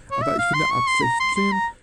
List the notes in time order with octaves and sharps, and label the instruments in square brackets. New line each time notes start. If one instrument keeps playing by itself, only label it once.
[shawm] C#5
E5
F5
C6
C#6
C6
A#5
C6
C6
A#5